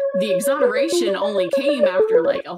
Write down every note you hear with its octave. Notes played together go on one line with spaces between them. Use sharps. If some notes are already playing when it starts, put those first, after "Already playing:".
Already playing: C#5
B4
C#5
F4
D5
D5
C#5
C#5
D5
C#5
A4
B4
C#5
C#5